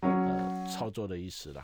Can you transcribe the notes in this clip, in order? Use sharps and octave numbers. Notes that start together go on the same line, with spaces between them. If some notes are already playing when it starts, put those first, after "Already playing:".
F#3 C#4 C#5